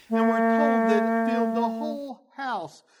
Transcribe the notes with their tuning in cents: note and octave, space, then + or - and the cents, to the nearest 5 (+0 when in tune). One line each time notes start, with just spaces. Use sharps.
A#3 -45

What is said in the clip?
And we're told that it filled the whole house